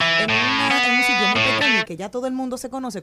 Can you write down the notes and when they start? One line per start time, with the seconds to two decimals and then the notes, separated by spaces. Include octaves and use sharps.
0.01 E3
0.29 A2
0.71 B3
1.36 A2
1.62 A3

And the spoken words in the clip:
en una, en un sitio muy pequeño y que ya todo el mundo se conoce,